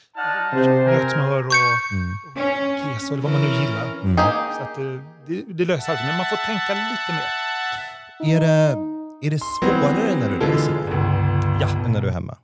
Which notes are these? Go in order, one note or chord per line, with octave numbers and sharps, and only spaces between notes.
D#4 D5 F#5 A5 F6
C3 C5
C4 A#4 G#5
C#6 G6 C#7
C#4
E3 C#4 A#4
A#3 D#4 G4 G#4
E5 F#5 A5
D#4
C6
E3 F#3 G3 B3 C4
D3 E3 G#3 F4 A4
G1 C#2
B1